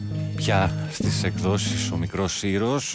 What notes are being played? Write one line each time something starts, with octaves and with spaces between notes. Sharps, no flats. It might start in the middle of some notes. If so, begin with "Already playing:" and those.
Already playing: G#2
D#3
D#3
G#3
G#2 D#3 F#3
E3 G#3
F#3 A3
G#3 B3
B3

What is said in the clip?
πια στις εκδόσεις ο μικρός Ήρος.